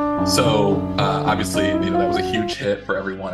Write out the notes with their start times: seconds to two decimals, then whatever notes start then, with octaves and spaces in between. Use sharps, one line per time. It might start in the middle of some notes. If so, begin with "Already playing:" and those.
Already playing: D4
0.18 F#2
0.45 D3
0.71 F#2
0.99 D3
1.26 F#2
1.54 F#2 D#4
1.73 E4
1.80 F#3
1.94 F4
2.08 F#2
2.14 F#4
2.34 F4